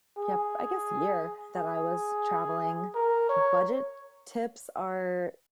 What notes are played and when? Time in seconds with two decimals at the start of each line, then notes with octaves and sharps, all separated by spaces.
0.18 G#4
1.56 G#4
2.95 A#4
3.30 C#5